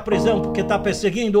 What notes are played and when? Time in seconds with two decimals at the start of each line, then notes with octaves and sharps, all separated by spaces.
0.11 D#2 G#3 A#3 A#5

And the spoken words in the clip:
prisão porque está perseguindo,